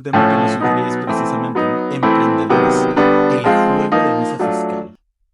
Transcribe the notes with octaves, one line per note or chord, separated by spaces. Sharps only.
A2 F3 A3 C#4
B2 F#3 B3 D#4
E3 A3 C4
F#3 B3 D#4
E3 A3 C4 E4
C3 D#3 F#3 B3
D3 G3 B3 D4
F3 G#3 C4 F4
F3 A#3 D#4
F#3 A3 D4 F4